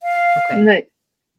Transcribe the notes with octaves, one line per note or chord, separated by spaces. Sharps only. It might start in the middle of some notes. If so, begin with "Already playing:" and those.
F5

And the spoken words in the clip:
Okay. Nee.